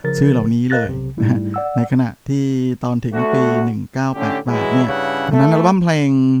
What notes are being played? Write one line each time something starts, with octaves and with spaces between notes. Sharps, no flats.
C#3 F3 A#4 A6
A#4 D#5 F5 F#6 A6 A#6
B1 C3
G#2 G3 A3 E4
D5 F#5 E6
D2 A3 F#4
A2 D3 C#4 G4
E3 F#3 G#3 E4
G2 C#3 C#4 E4 F#5
A3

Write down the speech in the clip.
ชื่อเหล่านี้เลยนะฮะในขณะที่ตอนถึงปี 1988 เนี่ย ตอนนั้นอัลบั้มเพลง